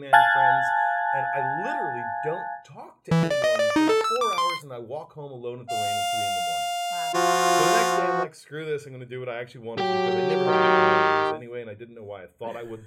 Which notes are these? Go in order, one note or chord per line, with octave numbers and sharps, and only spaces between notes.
F5 G#5 A5 F#6 G#6 A6
E3
D5
D#5
D5
D#4
A4
E6
D6
C6
F5
F3 F4 F#4
F#3 G4 G5
D#3